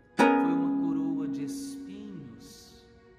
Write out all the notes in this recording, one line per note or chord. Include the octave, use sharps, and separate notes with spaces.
G#3 B3 C#4 A#4 G#5 A#5